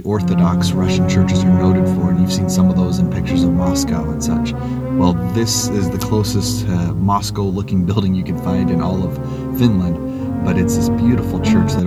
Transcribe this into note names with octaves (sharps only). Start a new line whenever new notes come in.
G1 F#2 C#3 F3
F#3
F#3
D2 C3
C4
C#4
A#3
A#3
B3
C4
A#1 G#2 B3
D2 C3
B3
C4
G#1 F#2 C#3 A#3
A3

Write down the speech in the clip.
Orthodox Russian churches are noted for, and you've seen some of those in pictures of Moscow and such. Well, this is the closest uh, Moscow-looking building you can find in all of Finland, but it's this beautiful church that